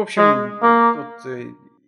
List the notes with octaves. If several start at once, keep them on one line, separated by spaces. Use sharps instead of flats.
G#3
A#3